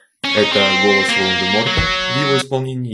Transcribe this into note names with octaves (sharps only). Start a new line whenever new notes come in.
C#4
D#4
C4
A#3
F#3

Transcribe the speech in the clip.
Это голос Волан-де-Морта в его исполнении.